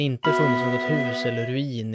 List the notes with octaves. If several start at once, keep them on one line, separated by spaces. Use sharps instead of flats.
B3 F#4 E5 B5 F6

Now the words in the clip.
inte funnits något hus eller ruin